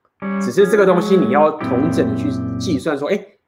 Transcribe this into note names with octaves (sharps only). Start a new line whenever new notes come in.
G3 C#4
F3 C#4
F#3 G#3
F#2 A#2 C4 E4 G4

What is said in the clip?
只是这个东西你要同整的去计算，说，哎，